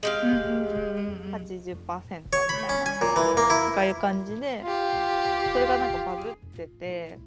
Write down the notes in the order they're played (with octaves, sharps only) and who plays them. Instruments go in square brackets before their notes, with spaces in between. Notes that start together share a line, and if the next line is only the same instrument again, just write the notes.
[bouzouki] G#3 G4 F5
[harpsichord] C#5
B5
C#4
G#5
A#2
E3
A#3
E4
[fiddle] F4 G4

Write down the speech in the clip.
うんうんうんうんうん。80%みたいな、うんうんなんかああいう感じで それがなんかバズってて。